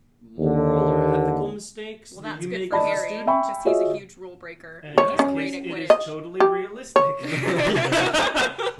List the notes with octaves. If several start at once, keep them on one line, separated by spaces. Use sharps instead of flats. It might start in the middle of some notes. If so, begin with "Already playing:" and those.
D#2 D3
D5 D#5 A5 B5
E5 G5 G#5 B5 C#6
F4 F#4 G#4 C#5 D#5 E5
C#5
C#4
D#5
G4
C#5